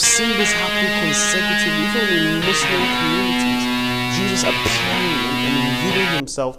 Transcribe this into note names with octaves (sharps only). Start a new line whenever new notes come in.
A#3
G#3
D#3
C#3
B2
B2
A#2
B2
C#3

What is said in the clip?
seen this happen consecutively, even in Muslim communities. Jesus appearing and, and revealing himself